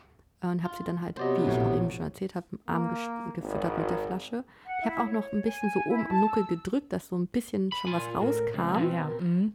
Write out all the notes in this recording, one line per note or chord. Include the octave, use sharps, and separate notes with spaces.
F4
C3 F#3 B3 C5 D5 D#5
A#1 A2 C#5
A#3
G#1
F#5
E4
C#5
G#5
E4
A5
E6
B5
A#2 F4 G#5
A2 A#4
C#2 C4
B2 C4
A#4